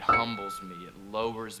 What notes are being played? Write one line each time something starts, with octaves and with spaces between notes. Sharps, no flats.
E6 C#7